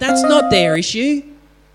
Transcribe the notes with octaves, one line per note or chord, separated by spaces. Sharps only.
C4 F5
D#5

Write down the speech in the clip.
That's not their issue.